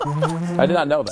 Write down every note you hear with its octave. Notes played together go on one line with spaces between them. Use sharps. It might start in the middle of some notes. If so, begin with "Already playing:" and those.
D3
D#3
E3
F3
F#3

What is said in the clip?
I did not know that.